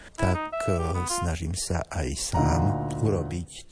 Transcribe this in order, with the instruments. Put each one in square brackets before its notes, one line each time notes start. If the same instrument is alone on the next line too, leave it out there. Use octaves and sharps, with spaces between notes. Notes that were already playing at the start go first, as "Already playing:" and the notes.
[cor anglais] E4
D#4
E5
G4
B3
F4
[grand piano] D2 A#2 D#4 F4 F#5 A#5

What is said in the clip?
tak e, snažím sa aj sám urobiť.